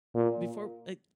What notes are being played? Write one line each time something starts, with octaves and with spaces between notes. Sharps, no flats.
A#2